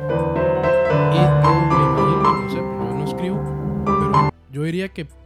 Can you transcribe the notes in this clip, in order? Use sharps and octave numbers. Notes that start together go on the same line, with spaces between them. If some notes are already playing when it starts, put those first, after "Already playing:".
Already playing: D3 C5
E2 B4 D5
F#3 C5 E5
F#5
F#3 C5 E5
E5
D3 B4 D5
D2 D5 F#5
E3 A5 C6
C3 B5 D6
G3 B5 D6
D6
G3 C6 E6
C3
C2
C3
D2
E1
G3 B5 D6
D3 A5 C6